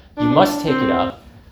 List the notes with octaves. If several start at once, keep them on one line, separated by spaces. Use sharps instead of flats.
D4
C4